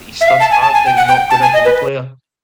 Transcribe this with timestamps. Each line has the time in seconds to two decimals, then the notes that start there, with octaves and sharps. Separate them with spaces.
0.21 E5
0.28 F5
0.40 A5
0.51 G#5
0.62 A5
0.74 G#5
0.86 G5
0.97 F#5
1.08 G5
1.30 A5
1.42 G#5
1.54 D#5
1.65 B4